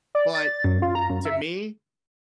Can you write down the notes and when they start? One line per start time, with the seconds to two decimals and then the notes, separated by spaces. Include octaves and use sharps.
0.15 D5
0.35 A6
0.64 F#2
0.82 F4
0.95 A#5
1.10 F#2
1.25 E5